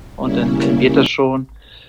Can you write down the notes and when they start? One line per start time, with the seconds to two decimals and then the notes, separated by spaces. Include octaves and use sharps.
0.20 C#3 G3 A#3 C#4 E4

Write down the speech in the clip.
und dann, dann wird das schon.